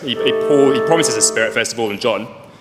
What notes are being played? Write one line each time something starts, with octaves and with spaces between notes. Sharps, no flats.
A3 D#4 G4 A4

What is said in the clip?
He, he, pour, he promises his spirit, first of all, in John